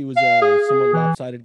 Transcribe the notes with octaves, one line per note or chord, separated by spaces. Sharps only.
F5
G#4
G#4
E3